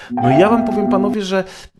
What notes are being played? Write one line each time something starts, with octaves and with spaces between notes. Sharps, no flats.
B2
G5
F5
G3 E5 G5
B1
B1
B2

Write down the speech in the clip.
No i ja wam powiem, panowie, że